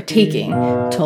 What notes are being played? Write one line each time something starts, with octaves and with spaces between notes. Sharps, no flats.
D#3
B2 F5